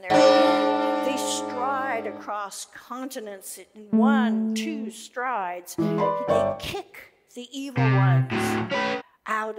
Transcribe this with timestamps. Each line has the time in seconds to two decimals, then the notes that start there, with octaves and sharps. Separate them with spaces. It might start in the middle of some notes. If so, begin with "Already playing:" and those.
0.10 G#2 D4
3.93 A3
5.78 E3 G#3
5.98 B4 D5 B5 C6
6.28 G1 D5 E5 G5 C#6
7.77 C3
8.31 A2 F#3
8.71 C#4 B4